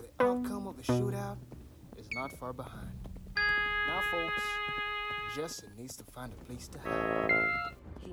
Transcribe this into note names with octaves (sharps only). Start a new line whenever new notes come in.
B3
B2
C#7
G#4 G#6
A1 C#5 D#5 E5
F5 E6 F6 C7